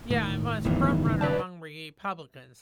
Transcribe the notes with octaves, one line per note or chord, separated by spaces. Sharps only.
A2 D#3
D1 G2 D#3 E3 B3
C#3
B4 D5 A5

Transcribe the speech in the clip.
Yeah, well, it's front runner among Republicans.